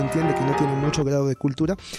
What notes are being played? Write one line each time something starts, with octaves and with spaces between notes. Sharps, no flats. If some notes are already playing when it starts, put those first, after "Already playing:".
Already playing: C2 A#2 D#5
F3 G4 G5
A#5
A#2 G#4 G#5
A#2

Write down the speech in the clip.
entiende que no tienen mucho grado de cultura,